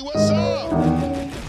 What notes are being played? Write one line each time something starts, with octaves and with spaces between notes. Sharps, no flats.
G#2 D#3 D#5
B4
C#5
E4
E2 D#3 D#4
C#4